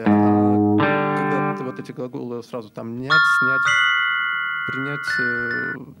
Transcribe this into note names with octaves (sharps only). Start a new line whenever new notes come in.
G#2
D3 G3
C#6 D#6 F6 A6
D#6 F#6 B6 C7 F#7
F#6 A6
A6